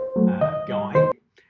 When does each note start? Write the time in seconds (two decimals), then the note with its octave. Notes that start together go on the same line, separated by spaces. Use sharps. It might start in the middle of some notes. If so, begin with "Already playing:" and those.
Already playing: C5
0.16 F#3 A3
0.41 D#3 D#5
0.68 G3
0.95 D#3 C5